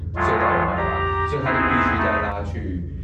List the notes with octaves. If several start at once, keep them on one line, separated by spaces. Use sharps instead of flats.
A2 F#3 G#3 F4
G4 A#5
B3 C4 D#4 E4 G#4
A3 D#4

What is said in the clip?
睡袋也坏了啊，所以他就必须再拉去